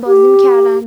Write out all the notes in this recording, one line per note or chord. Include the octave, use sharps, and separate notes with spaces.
G4